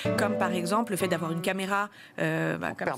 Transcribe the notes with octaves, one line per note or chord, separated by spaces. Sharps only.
F#3 A3 D4
B3
F#3